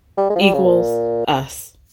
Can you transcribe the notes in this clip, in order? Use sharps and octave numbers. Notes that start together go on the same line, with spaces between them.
G3
G#3
F3
G3
C#3
A#2